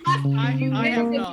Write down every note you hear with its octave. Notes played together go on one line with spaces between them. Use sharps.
C#3
C#3
C4
C4
A#3
A#3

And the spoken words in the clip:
that. I- You've I been have to not.